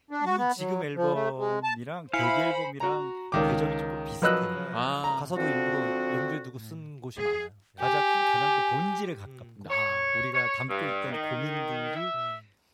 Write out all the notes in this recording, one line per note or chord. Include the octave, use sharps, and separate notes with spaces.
D4
F#4
B3
F#3
F3
A3
G#3
A5
E4 C5 F5 G#5 B5 C7 C#7
F#4 A#5
C#2 D#3 D6
F3 F#3 B4 D#5 E6 F#6
A#5
D3 F3 C4 F#4
G#4
G4 G#5
C#5
C#5
G2
D#3
E5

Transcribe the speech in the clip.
이 지금 앨범이랑 데뷔 앨범이랑 궤적이 조금 비슷해요. 예, 아 가사도 일부러 염두에 두고 쓴 곳이 많아요. 예. 가장 가장 또 본질에 가깝고 음. 아. 우리가 담고 있던 고민들이 음.